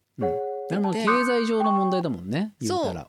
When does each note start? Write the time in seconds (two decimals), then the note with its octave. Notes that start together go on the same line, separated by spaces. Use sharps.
0.21 G#4 C#5 F#5
0.84 A5
1.07 C6 D6 D#6 F#6 G6 C#7
1.60 G5 C#6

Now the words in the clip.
うんでも経済上の問題だもんね言ったら。